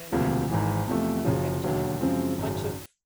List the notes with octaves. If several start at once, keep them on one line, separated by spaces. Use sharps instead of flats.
E1 D2 C3 F3 A#3
G#1 G#2 E3
E2 C3 F3 A3
F#1 F#2 C#3 F3
E1 D#2 D3 F#3
F#2 C#3 F3 G#3 C4
G#1 F#2 C#3